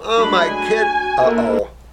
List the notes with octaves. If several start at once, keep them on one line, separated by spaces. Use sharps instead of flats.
F#3 G#3 A3 D4 D#5 B5
F#4 G#5
A#3 D4 E4 A4 A#4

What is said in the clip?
Oh my kid. Uh oh.